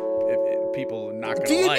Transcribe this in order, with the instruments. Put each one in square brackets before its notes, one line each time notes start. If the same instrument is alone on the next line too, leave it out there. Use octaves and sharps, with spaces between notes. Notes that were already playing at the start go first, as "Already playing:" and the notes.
Already playing: [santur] F#3 A3 E4
G#3 C#4 F#4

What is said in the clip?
if, if people are not Do gonna Do you like.